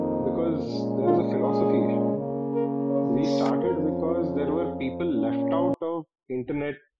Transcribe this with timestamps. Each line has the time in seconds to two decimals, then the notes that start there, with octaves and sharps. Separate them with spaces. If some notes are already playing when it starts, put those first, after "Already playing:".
Already playing: F2 D#3 A#3 D#4
0.66 A#2 G#3 C#4
1.03 F4
1.40 G#4
2.14 C#3 A#3 C#4
2.52 A#4
2.89 C#5
3.26 C#5
3.63 F2 F3 C#4 A#4
4.01 F4
4.38 G#4
5.12 A#2 A#3 C#4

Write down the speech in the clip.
because there is a philosophy issue. We started because there were people left out of internet